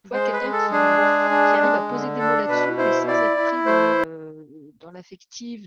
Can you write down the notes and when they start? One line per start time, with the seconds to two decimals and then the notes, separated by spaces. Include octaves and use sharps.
0.13 G#3 C5
0.33 B4
0.43 G#3
0.53 A4
0.72 D4 G#4
1.01 G#3
1.31 D4
1.60 G#3
1.89 D3
2.18 D4 A4
2.49 B2 B4
2.77 E4 C5
3.07 E4 D5
3.37 E4
3.65 A3 C5